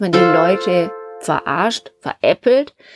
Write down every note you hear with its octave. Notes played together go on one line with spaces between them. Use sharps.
F4 A4 C5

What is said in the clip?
man die Leute verarscht, veräppelt,